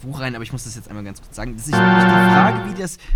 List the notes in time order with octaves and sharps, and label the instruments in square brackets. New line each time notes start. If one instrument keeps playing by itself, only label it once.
[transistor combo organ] A#2 F#3 F4 G5 A5